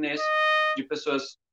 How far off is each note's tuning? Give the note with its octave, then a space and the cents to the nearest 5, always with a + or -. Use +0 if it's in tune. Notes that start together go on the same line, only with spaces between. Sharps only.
D#5 -15